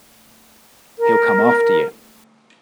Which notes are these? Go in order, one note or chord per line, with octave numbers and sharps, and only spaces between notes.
A#4